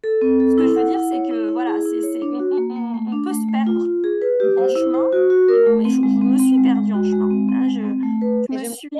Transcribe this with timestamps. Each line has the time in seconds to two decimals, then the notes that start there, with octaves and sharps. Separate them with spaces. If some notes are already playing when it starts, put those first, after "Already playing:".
0.04 A4
0.22 C4
0.40 A4
0.58 E4
0.76 F#5
0.94 E4
1.12 C#5
1.31 E4
1.49 E4
1.67 G#4
1.85 E4
2.03 C#5
2.22 D4
2.39 F#4
2.58 A#3
2.76 A#3
2.94 A3
3.12 D4
3.31 A3
3.48 A3
3.67 F4
3.85 F4
4.04 G#4
4.22 B4
4.40 G4
4.58 C5
4.76 E4
4.94 C5
5.13 F#4
5.30 F#4
5.48 A#4
5.67 A3
5.85 C4
6.03 G#3
6.21 C4
6.39 C4
6.58 G#3
6.76 G#3
6.94 F#4
7.12 G#3
7.31 C4
7.48 C4
7.67 G#3
7.85 C4
8.03 A3
8.22 B4